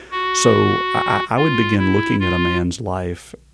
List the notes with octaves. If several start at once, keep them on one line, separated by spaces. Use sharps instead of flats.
F#4
F4
E4
F4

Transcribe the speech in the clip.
So I, I would begin looking at a man's life,